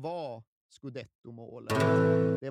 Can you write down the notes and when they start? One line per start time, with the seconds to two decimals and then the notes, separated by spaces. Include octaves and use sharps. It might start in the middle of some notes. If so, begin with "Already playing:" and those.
1.70 A2
1.75 C3
1.80 E3